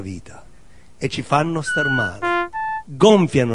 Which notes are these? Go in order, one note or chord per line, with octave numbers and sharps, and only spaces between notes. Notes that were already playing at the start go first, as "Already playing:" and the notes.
F#6
F4
A5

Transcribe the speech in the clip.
vita e ci fanno star male, gonfiano